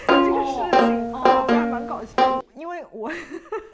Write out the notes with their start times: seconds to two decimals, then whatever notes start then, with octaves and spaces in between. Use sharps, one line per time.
0.09 C#4 F4
0.73 C4
0.79 A#3
1.25 C4
1.49 A#3
2.18 C4